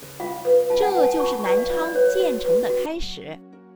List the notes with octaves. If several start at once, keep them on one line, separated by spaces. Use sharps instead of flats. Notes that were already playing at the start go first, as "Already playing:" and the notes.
F4 F5
B4
F4 A5
F#5
G#5
B4
A5
F4 C#6
B5
B4 D5
F5
F4 D5
D5
B4 C#5
F#4
B4
F#4